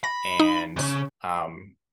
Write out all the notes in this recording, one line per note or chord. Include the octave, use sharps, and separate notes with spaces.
B5 A#6
D#4
E2 C#3